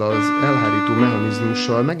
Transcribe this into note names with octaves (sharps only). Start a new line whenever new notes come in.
D4
B3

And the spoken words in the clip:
az elhárító mechanizmussal meg